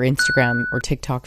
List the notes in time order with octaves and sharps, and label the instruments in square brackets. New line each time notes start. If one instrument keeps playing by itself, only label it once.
[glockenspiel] F#6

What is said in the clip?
Instagram or TikTok